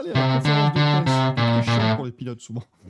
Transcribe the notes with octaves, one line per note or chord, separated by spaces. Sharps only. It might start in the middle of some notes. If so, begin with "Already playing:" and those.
C3
D3
D3
C3
A#2
A#2
A2